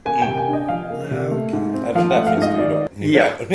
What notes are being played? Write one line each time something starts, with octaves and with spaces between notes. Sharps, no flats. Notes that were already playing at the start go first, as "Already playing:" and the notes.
A#3 G#5
G5
C3
G#5
D4
D#5
F3 F5
A#3
C3
A3
G#2
C4
F3 F5
A3 F#5
F5
G#2 D#5
D#3 D5